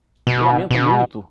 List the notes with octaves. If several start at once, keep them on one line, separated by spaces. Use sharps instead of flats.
B2
B2